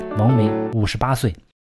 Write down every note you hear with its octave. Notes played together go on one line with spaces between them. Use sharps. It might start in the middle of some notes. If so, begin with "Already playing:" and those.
Already playing: F#3 A3
D4
A2 A4
F#3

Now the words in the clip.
王维五十八岁，